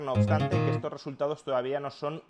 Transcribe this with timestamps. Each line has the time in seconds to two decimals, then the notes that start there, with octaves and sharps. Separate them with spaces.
0.15 G#2
0.27 G#2
0.40 C#3
0.52 A#2 D#3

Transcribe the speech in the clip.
no obstante que estos resultados todavía no son